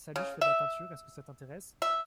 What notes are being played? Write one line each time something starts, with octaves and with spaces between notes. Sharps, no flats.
C#3
E5
E5